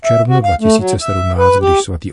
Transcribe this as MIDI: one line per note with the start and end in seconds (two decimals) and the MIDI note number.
0.05 0.22 76
0.29 0.38 66
0.44 0.55 77
0.61 0.76 57
0.78 0.94 54
1.01 1.32 76
1.38 1.58 71
1.61 1.79 67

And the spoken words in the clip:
červnu 2017, když svatý